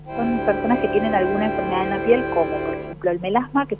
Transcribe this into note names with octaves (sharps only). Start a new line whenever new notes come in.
D2 A2 G3 E4 C5 G5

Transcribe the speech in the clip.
son personas que tienen alguna enfermedad en la piel, como por ejemplo el melasma, que